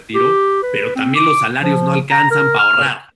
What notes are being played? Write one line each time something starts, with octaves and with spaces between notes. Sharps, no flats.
G4
B4
C4
D6
F3
A#5
A#4
F6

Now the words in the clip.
retiro, pero también los salarios no alcanzan para ahorrar,